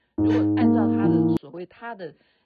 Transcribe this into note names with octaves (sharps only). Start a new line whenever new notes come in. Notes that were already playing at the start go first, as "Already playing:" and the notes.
G#2
A#3
E3